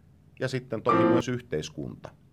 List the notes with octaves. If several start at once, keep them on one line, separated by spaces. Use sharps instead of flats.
A2 F3 C4 D6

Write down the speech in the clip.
ja sitten toki myös yhteiskunta.